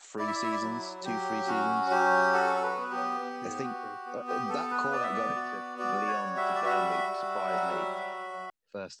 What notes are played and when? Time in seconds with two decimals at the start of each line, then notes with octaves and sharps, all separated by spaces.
0.18 E4 D5
0.27 E5
0.35 D5
0.43 E5
0.52 D5
0.62 F#3
1.04 F#3 G4
1.47 C#4 F#4
1.90 F#3 G4
2.33 F#4 A4
2.57 A4
2.62 B4
2.77 B3
2.91 G4
3.20 B3
3.64 F#4
4.06 B3
4.27 G4
4.49 B3 A4
4.71 B4
4.92 B3 D5
5.03 E5
5.14 D5
5.36 F#4
5.78 F#4 D5
6.07 C#5
6.22 G3
6.37 E5
6.55 D5
6.65 F#4 E5
7.08 G3
7.51 F#3
7.94 F#4